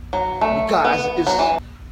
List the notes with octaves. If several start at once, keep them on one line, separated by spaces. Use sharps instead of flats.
F#3
A3
B3
F#3
E3